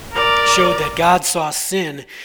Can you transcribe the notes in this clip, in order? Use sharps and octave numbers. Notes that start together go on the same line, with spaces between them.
A#4 D5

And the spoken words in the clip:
showed that God saw sin